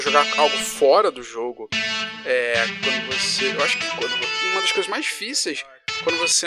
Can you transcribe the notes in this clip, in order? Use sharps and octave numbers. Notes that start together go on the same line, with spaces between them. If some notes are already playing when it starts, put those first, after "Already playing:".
A3
A3
G3
A3
G3
A3
B3
E4
B4
A4
A4
B4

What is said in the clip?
jogar algo fora do jogo. É, quando você. Eu acho que quando uma das coisas mais difíceis quando você